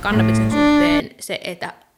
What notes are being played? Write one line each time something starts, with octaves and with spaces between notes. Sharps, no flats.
A2
D4